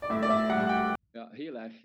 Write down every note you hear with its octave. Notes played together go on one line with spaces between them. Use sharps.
D5
A2 E5
D5
E5
G3 F#5
G5